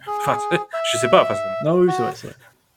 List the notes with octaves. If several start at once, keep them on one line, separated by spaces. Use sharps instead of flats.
G#4
E5
F#4